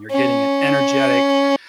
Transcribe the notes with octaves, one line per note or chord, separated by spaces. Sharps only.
C#4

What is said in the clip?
You're getting an energetic